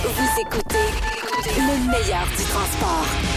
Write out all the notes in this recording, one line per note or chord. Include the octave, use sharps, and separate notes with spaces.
A5
A5
A5
B5
A5
F5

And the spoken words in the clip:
Vous écoutez le meilleur du transport.